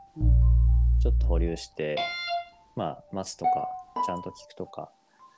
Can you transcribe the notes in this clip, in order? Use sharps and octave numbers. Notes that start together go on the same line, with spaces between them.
A#1
F5
F#5
B5